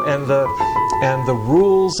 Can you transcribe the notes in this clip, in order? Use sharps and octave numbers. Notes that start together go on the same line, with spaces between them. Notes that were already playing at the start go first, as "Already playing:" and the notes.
Already playing: C#6 D6
B5
A5
B5
A5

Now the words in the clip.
and the and the rules